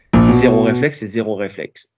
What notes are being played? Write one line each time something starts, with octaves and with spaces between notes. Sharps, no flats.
A#1 A#2
B2